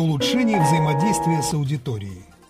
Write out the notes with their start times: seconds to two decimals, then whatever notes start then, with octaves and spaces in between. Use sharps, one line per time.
0.20 C#4 B4
0.54 G#5
0.60 D#3 A#5
1.00 E4 A#5